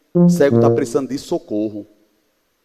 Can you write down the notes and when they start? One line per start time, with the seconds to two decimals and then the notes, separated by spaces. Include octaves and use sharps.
0.15 F3
0.51 A#2